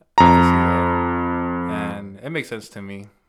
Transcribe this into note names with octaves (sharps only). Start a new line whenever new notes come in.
F2 A#5